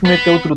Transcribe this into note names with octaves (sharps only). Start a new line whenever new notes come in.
B3